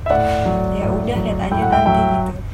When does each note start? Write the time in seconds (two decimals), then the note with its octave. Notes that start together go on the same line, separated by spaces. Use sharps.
0.06 E5
0.10 A2 D5 F#5
0.45 F#3
0.81 A2
1.16 F#3
1.51 A2 G5
1.62 F#5
1.72 E5 G5
1.86 F#3 E5 G5